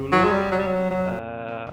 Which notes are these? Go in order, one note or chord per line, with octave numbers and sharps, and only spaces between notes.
F#3
G#3
G3
F#3
G3
F#3
F#3